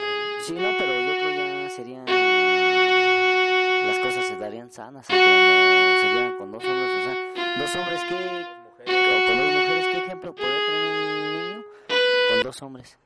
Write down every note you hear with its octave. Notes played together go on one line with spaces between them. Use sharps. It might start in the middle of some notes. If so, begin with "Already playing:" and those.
Already playing: G#4
F#4
F#4
F#4
F#4
F4
F#4
G#4
B4